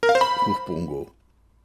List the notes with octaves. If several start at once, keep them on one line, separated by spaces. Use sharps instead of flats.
A#4
F5
C5
B5